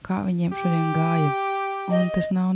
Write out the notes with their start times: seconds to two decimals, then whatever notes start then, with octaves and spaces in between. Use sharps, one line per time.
0.52 G4
1.90 D#5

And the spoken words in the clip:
kā viņiem šodien gāja. Un tas nav